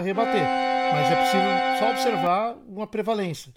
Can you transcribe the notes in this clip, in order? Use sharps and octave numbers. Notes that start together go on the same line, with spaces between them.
C4 F#5